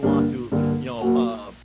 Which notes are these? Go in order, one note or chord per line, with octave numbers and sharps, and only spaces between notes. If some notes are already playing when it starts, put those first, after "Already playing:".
G2 D3 G3 A#3 D4
G2 D3 G3 A#3 D4
A#2 F#3 A#3 F#4 A4